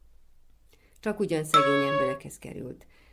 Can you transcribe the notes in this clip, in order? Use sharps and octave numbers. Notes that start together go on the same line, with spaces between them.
C#5 E6